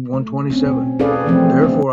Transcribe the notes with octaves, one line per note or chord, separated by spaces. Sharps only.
A3
C4 C#4
B2
C#4 G#4 A4 B4 D5 F5
D3 E3 F3 A3 C4
B3 D4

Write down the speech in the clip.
127. Therefore